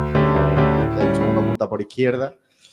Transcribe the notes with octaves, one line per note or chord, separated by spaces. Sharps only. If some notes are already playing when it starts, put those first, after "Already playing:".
Already playing: D2
D3 A3 C#4 G4
D2
D3 A3 C#4 G4
A2
G3 C#4
A2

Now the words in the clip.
como el segundo punta por izquierda.